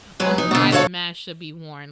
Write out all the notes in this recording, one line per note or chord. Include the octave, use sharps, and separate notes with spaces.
F#3 B4 G#5
D#4
B2 D3
F#4 A4 C#5 F5